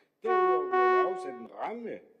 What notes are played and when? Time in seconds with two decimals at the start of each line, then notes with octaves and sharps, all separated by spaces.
0.28 F#4
0.72 F#4